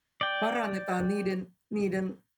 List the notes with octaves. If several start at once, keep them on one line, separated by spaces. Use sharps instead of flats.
D5 G5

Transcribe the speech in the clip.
parannetaan niiden, niiden